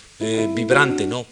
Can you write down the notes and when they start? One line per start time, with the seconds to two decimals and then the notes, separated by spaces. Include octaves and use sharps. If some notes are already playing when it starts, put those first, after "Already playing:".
0.21 E4
0.38 E4
0.54 A3
0.71 F#4
0.89 D4